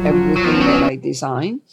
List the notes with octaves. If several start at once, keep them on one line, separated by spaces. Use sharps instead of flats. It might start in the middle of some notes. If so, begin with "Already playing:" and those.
Already playing: F3 F#3
F3
F#3
F3 B3
C#4
F#3
D4